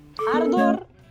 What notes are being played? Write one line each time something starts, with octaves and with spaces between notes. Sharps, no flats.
A4 D6
B3 A#4
A3 C#4 C#5 D#5